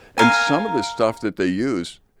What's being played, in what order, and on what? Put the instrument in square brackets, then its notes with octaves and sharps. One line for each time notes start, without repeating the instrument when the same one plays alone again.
[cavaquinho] A#4 F5 G#5